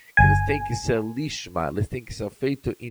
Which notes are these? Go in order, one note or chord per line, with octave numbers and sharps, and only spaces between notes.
G1 G#5